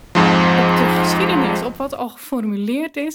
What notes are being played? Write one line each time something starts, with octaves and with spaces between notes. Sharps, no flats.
F2 G#2 F3